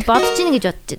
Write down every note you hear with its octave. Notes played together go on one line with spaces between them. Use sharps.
F#4 A#4 D#5